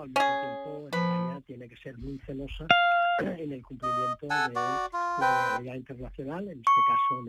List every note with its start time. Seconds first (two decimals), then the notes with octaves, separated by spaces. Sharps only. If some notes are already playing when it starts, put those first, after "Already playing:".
0.16 C#4 G#4
0.93 F3 B4
2.71 F5
3.83 D#5
4.30 A4 F#5 G#5 E6
4.56 F#4 D5
4.93 F4
5.21 C4 B4 G5
6.67 C#6